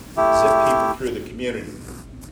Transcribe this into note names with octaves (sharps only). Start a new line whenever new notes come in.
A3 E4 G4